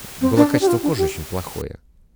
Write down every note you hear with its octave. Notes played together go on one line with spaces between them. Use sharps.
C4
D4
D4
G4
F4
D4
G4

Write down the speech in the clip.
было качество кожи очень плохое.